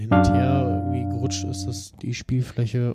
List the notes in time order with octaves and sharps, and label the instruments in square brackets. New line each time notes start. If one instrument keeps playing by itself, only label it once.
[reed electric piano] F#2 D4 F5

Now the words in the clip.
hin und her irgendwie gerutscht ist, dass die Spielfläche